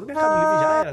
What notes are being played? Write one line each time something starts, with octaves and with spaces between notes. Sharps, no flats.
D#4